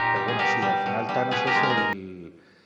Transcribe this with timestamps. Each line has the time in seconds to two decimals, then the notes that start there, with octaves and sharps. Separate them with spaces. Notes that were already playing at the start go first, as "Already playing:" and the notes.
Already playing: A#2 D#4 G4 A#4
0.16 G3
0.28 G#4
0.39 B2 G4 A#4
0.62 G3
0.86 B2
1.09 G3
1.31 B2 G#4 B4
1.47 G4 A#4
1.55 G#3
1.63 A#4
1.70 G#4
1.77 A#4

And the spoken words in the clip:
Pero bueno, sí, al final Thanos es el,